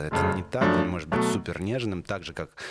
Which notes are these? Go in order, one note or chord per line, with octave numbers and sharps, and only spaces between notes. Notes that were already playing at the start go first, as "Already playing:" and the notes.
F1 F2 C#3
F#2 F3 A3 D4
B2 F#3 A3